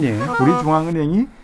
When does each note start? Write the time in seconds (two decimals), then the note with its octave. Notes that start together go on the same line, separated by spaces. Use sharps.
0.20 C#5
0.27 B3
0.33 A#4
0.40 G4
0.47 B3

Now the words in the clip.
예. 우리 중앙은행이